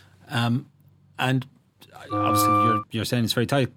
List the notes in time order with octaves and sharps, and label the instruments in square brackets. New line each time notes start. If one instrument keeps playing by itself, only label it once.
[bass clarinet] G#2 [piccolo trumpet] D6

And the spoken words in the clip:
um, and obviously you're you're saying it's very tight.